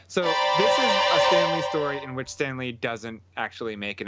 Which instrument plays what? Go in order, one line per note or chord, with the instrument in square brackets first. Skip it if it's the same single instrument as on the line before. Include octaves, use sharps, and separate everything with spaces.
[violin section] C5 D5 G5 A#5 B5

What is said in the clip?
So this is a Stan Lee story in which Stan Lee doesn't actually make an